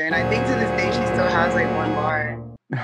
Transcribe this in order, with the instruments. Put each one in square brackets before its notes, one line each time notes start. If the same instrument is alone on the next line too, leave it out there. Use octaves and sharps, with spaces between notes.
[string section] D2 A#2 [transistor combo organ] F#3 G#4 [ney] C5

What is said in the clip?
And I think to this day, she still has like one bar.